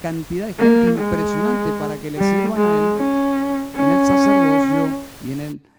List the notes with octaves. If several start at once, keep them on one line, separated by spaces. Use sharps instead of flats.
A#3
G#3
G3
G#3
C#4
C#4